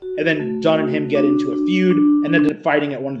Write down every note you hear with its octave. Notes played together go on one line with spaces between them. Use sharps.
F#4
A3
F#4
D4
D4
D4
D4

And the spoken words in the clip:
and then Dunne and him get into a feud and then fighting at one of